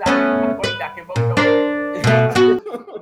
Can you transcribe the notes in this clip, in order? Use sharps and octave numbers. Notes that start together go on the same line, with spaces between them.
A3 B3 C#4
B4
A#2
D4 A#4 C5
B2 A3
B3 F#4